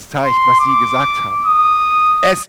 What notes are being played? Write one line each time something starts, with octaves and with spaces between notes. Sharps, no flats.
C6
D6
D#6